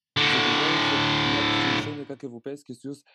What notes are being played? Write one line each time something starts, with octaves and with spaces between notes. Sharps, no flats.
A2 D3